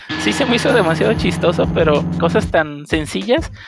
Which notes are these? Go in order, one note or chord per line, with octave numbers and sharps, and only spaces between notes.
F2 D#3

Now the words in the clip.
Sí se me hizo demasiado chistoso, pero cosas tan sencillas